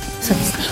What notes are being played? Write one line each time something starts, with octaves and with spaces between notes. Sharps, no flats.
A#3
F3 G#3 C#4